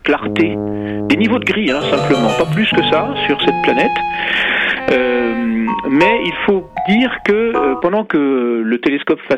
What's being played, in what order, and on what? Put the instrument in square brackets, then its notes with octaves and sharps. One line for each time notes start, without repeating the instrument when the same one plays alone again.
[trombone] G#2
[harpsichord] E4
G2 C3 A3
D3 F3 B3 E4
D2 F3 C#4 G5
B2 D#5 F#5 A5
C#6
[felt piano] G1 [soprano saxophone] G#5
[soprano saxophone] G#4
[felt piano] F3 [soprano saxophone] G#5
[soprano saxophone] C4
[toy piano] A#5 C#6
C5 D#5 E5 A#5 C#6
F5 F#5 G#5
E4 B4 F#5 B5 C#6 D#6